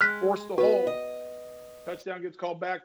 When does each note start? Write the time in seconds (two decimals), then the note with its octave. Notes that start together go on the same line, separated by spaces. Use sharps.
0.01 G#3 F6 F#6 B6
0.58 B3 F#4 B4
0.87 D#5